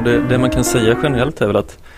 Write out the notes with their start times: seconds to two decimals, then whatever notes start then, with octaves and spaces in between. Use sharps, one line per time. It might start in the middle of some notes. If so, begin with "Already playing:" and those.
Already playing: F2 D#3
0.10 D4
0.38 D#4
0.66 F4
0.93 F#4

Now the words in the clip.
det, det man kan säga generellt är väl att